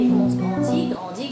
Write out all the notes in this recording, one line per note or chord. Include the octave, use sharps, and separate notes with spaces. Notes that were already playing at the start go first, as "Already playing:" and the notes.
Already playing: B3
F#3
B2
F#3
B2 D4
B3
F#3